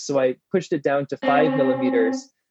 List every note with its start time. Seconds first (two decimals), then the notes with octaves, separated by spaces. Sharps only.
1.23 C4 C#4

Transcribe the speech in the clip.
So I pushed it down to five millimeters.